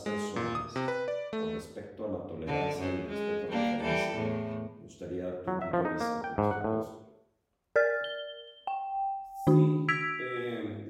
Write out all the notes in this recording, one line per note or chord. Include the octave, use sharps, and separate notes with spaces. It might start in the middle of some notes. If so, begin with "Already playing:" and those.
G#3
A#2
D#6
C3
B4
D5
A3
D3
F#2
G#3
G3 A#3 D4
E3 G3 A4
E2 A2
F#3
E5
F3
D#4
A#3
G5
G#2
F#5
A2
A#4 D5 F6 A6
G7
G5
D#3 D4 F#4
E6 G#6 B6 D7 F7